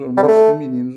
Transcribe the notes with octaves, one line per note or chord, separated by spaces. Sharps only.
G3
D3
A3